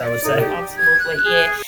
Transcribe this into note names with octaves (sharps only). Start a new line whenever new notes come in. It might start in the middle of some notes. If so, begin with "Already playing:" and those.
D5
D#4
G4
G#6
F#6
G#4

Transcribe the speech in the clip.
I would say. Absolutely, yeah.